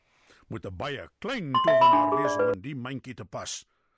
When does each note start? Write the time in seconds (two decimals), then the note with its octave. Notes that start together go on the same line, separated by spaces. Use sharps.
1.55 C6
1.68 E5
1.81 B5
1.93 D4
2.12 G#4
2.25 D5
2.39 B4